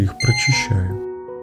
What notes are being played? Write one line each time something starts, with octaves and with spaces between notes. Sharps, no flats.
C7